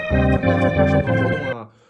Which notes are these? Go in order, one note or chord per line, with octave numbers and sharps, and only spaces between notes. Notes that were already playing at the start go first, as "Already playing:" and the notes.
Already playing: D#5
D2 C3 G3 C4
G2 F3 C4 D5
F2 D3 G3 C4
A2 F3 C4 C5